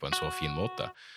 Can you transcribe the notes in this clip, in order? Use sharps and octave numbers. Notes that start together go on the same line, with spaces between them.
F#4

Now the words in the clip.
på en så fin måte.